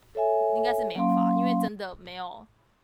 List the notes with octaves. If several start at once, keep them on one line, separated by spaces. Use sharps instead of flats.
A4 C#5 E5 G#5
F#3 A#3 C#4 F5 C6